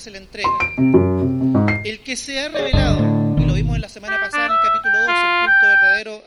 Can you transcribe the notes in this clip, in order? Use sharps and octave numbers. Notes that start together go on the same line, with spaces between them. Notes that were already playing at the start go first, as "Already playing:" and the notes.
C6
D7
C3
F#2
C3
C3
G#2
C7
G#4 C#5 D5
F#1 C#2 G2 D3 D4 D#5
A2
G#1 B2 D#3
G4
D4
E5
G5
F4
G5